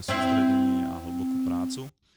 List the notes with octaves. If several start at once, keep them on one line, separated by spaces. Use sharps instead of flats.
C4 E4 C5